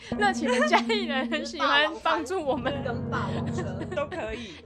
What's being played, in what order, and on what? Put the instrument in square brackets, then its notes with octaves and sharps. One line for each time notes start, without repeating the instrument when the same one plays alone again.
[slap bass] A#3 B3
[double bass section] F#1 B1 G#2 E3 G#3 A#3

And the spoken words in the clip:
热情的嘉义人，很喜欢帮助我们。跟霸王车， 都可以。